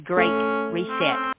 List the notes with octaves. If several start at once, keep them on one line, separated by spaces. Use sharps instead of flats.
A3 C#4
C4
C#4
C4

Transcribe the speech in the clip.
great reset